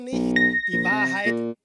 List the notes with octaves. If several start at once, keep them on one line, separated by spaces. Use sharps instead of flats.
B1
A#6
A#1
C3
A#2